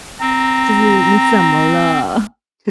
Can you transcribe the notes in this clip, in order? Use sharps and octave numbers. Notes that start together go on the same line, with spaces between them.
C4 A#5